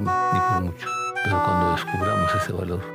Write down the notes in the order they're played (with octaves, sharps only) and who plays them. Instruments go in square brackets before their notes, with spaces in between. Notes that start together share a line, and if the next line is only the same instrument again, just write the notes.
[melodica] F#4
E6
G5
D4
G#5
D#5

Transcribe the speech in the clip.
mí, ni por muchos. Pero cuando descubramos ese valor,